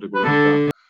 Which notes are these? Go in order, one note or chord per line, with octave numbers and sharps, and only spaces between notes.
B4
D3 A4